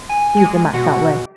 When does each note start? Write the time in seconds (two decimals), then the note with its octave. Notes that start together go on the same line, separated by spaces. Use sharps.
0.10 G#5
0.37 G#3
0.73 B2 F#4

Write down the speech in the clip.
弟子马上问。